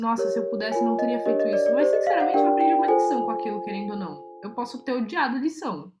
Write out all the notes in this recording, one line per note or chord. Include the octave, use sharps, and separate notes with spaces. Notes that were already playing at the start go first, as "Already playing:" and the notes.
G4 A#4 C#5
F4 A#4 C#5 G#5
D#5
D4 G4 A#4 C#5 D#5
D#5
D5
D5
G4 C5 D5
D#5
F5
F#5
D4 G4 A#4 D5 G5
G5
F4 A4 C5 G#5